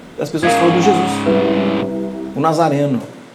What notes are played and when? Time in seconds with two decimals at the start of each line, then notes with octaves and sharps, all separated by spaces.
0.43 G#2 C#3 A#4 F5 G#6
0.84 F#5
1.26 C2 B4